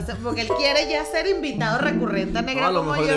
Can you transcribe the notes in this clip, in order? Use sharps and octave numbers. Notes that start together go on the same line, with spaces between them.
G2
B4 D#5 E5 B5 C#6
A4 D5 G5
D#3 G#3
F3 A3 A#3 D#4 E4 F#4